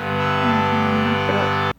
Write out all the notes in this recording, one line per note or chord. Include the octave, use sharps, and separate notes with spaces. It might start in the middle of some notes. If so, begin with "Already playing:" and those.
Already playing: G2 D3 B3
B4 E5
A4 D5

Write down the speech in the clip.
mm -hmm, Akkurat,